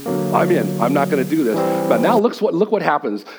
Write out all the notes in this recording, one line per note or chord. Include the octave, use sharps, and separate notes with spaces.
D3 F#3 A#3
E3 G3 C4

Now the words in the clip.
I'm in, I'm not going to do this. But now look what, look what happens.